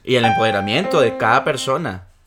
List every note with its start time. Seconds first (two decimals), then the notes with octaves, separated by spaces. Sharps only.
0.23 G5
0.84 C4